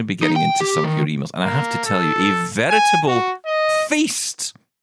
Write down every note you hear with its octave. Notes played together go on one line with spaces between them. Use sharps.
D#4
G5
G4
D#3
A#3
A4
G#5
F#4
D#5